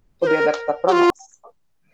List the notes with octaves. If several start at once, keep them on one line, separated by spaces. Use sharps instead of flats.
C5
A#4
G4
F4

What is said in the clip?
poder adaptar para nós.